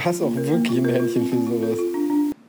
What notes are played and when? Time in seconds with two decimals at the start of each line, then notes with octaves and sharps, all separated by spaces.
0.06 F4
0.23 A#3
0.37 A#4
0.53 A#3
0.69 F4
0.85 A#4
1.00 F4
1.16 C4
1.32 C4
1.47 F4
1.63 A4
1.78 F4
1.94 D4
2.10 D4